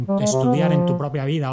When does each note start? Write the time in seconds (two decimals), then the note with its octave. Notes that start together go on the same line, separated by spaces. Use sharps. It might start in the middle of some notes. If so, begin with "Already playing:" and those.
0.08 G3
0.20 G#3
0.32 C3
0.43 B3
0.55 F3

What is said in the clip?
estudiar en tu propia vida.